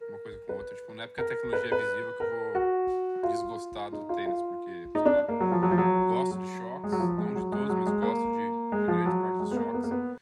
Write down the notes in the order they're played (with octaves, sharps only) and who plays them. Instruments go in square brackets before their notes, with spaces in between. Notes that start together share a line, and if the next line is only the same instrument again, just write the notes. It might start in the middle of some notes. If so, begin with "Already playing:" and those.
Already playing: [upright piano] A#4
B4
A#4
B4
B4
A#4
F#4
F4
D#4
F4
F4
D#4
D4
A#3
F#3
F3
F#3
F3
F#3
F#3
G#3
F#3
F3
G#3
F#3
G#3
F#3
G#3
A#3
G#3
F3
F#3
G#3
B3
A#3
B3
A#3
B3